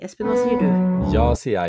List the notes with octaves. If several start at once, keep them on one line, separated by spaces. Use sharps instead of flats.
B3
F#3
D2